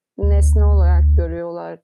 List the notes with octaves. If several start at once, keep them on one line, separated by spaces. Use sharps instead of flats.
D2